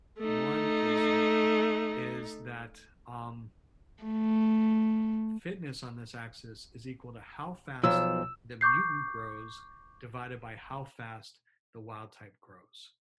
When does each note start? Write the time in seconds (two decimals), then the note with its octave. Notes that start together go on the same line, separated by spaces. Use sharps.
0.20 A3 D#4
4.04 A3
7.83 B1 F3 E6
8.61 C#6 D6 G6 C7